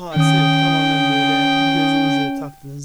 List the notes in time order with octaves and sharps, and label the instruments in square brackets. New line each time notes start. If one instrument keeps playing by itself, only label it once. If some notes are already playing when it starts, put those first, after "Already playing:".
[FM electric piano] D#3 D#6 [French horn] C#4 [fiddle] G5